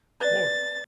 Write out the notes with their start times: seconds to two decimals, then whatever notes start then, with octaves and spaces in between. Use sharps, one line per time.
0.21 B4 D5 A6